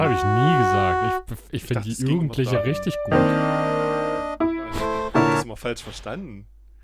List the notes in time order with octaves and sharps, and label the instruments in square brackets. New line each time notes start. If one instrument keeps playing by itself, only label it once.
[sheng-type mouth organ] F#4
[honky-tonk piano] D5
[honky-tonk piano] D#3 A#3 C4 [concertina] D4 D#5
[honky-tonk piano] E4
[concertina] A3 C5
[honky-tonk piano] A#2 D3 E4 [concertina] A#4 C#5 A5